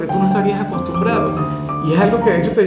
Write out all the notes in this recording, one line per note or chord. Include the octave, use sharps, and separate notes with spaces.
D2 G5
G5
D3
F2 D6
D6
C3 D#3
D6
D2 D#6
D3 D6
D2 F5
A#5
C3 D#3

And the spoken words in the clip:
que tú no estarías acostumbrado. Y es algo que de hecho te